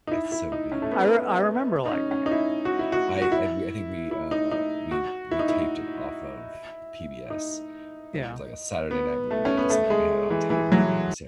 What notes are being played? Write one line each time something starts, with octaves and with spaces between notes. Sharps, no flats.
D#4
E4
E4
D#4
C#4
A3
B3
D#4
C#4
C#4
D#4
E4
F#4
E4
F#4
F#4
E4
E4
D#4
D#4
F#4
E4
D#4
E4
D#4
B3
A3
C#4
B3
A3
G#3
E3
E3
F#3
E3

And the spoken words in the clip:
It's so good. I re- I remember liking it. I I, I think we uh we we taped it off of PBS. but It was like a Saturday night movie, and so then we had it on tape, and then obviously